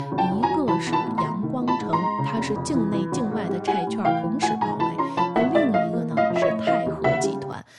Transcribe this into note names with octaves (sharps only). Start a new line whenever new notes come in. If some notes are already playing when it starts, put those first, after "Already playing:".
Already playing: C#3
G#1
G5 A5
F#2
G#5 A#5
F#3
E3 A5 B5
B1
A5 B5
A2
A#5 C6
A3
D#3
A1
A5 B5
G#2
A#5 C6
G#3
C#3
F1
F2
E3
E3
G#1
G#2
G3
G3 F#5 G#5
A2
E3 F5 G5
A2
A3 F#5 G#5
G#2 G#5 A#5
E3 A5 B5
C#4 A#5 C6
F3 A5 B5
A1 E5 F#5
G#2 D5 E5
A3 D#5 F5
A#3
A2
D#5 F5
F3
E5
C#5 D#5
A2
E3 D#5 F5
D#2
C#3 E5 F#5
G3